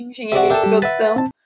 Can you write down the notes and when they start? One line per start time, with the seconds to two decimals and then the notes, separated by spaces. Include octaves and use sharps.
0.32 C3 F#4 D5 E5
0.50 D4 A4 A#4 E5 G5
0.63 G3 G4
0.82 B4 E5 F#5 A6
1.16 C4 A5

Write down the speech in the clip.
engenharia de produção